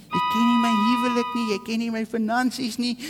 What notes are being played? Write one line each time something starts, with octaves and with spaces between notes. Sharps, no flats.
B5 D#6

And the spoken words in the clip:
Jy ken nie my huwelik nie, jy ken nie my finansies nie,